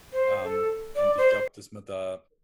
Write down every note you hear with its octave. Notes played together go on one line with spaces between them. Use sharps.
C5
A4
D5
C5